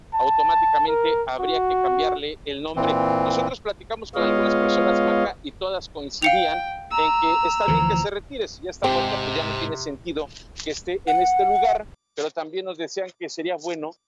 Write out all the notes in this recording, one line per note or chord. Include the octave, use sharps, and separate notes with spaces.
A5
A#4
F#4
A#2 E3 C4
G#3 B3 F4 C#5 D#5 F5
F5 G5 C#7 F7
A#5 E6
D2 E3 F3
G#2 C3 C4 G4
F#5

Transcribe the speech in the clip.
automáticamente habría que cambiarle el nombre. Nosotros platicamos con algunas personas, Maca, y todas coincidían en que está bien que se retire, si ya está muerta, pues ya no tiene sentido que esté en este lugar, pero también nos decían que sería bueno